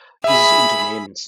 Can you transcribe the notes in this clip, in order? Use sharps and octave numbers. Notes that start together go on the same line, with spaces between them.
G#4 E5 B5